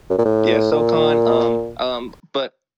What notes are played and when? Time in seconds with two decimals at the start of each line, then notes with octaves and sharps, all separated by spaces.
0.10 F#2
0.18 A#2
0.25 A2
0.72 A#2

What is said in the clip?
Yeah, SoCon. Um, um, but